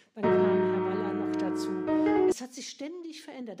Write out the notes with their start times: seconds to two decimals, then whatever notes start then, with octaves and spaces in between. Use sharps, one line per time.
0.23 G#2 F#3 A3 D#4
1.87 D#4
2.06 G#4
2.16 F#4